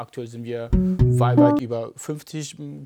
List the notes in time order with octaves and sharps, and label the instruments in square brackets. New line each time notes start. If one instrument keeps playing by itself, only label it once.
[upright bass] F#3
B2
[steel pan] D4